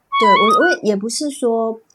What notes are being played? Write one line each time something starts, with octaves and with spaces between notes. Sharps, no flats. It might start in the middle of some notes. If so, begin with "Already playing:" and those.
C#6
B5
C#6
D#6
F#6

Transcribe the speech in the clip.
对我我也也不是说